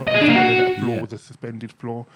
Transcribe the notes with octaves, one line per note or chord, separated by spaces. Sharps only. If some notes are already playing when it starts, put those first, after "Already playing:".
D#5
G#4
D4
A#3
F#4